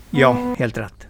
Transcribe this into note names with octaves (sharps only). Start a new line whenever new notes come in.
B3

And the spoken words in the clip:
Ja, helt rätt.